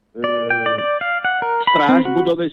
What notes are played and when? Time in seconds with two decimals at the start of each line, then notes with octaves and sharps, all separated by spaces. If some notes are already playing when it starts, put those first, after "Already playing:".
0.24 D5
0.50 G5
0.66 D5
0.78 D5
1.01 F5
1.25 F#5
1.42 A#4
1.67 B5
1.89 C4
2.05 F#4